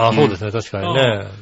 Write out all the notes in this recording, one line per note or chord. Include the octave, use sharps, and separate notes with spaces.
A2